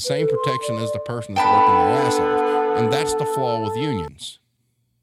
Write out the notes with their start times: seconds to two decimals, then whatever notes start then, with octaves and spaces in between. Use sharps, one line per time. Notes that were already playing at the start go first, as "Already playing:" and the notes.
0.05 B4
0.17 A4
0.36 C6
0.62 D5
1.36 D3 B3 A4 G5 A5 B5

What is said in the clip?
same protection as the person that's working their ass off. And that's the flaw with unions.